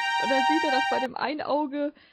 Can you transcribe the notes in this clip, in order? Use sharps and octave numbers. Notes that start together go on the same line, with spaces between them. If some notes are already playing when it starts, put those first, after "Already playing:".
Already playing: G5 A#5